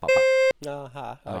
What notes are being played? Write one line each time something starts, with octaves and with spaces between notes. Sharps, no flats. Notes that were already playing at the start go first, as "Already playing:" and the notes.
C5